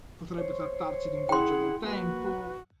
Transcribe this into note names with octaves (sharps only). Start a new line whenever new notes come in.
C5 C#5
E4 G#4 F#5 G5 C6
A#3 F#4 B4